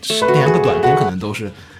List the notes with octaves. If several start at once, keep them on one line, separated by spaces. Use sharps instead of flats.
A3
B4
F#4
F#4 G#4
A3
F#4 F#5